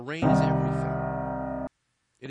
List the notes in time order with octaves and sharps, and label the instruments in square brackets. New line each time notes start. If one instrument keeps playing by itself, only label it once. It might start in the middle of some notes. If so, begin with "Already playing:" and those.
[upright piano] C2 C3 D#3 G3